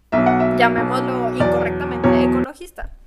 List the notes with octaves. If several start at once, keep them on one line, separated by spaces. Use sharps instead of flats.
B1 B2 F#3 E5
F#5
E5
B1 B2 F#3
E2 B2 F#3 D5
E2 B2 F#3 C#5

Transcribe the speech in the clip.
llamémoslo incorrectamente, ecologista.